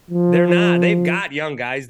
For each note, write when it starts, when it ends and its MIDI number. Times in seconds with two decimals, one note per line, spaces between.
0.11 1.15 53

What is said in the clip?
they're not. They've got young guys.